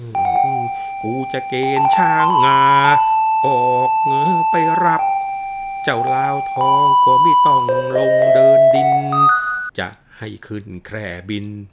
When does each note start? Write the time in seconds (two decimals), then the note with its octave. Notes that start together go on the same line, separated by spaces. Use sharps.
0.15 G5
0.25 F#5
0.36 G5
1.77 A5
1.85 G5
1.93 A5
2.20 C6
2.30 B5
2.84 A5
4.99 G5
6.07 G5
6.61 B5
7.69 C5
7.96 D#5
8.22 E5
8.75 F#5
9.12 D#6
9.29 F#6